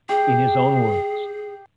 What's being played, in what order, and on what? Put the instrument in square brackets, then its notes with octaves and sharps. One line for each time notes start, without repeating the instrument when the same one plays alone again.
[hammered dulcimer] G4 [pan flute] G#4